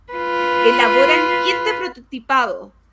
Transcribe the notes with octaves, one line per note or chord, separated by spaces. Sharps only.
F4 B4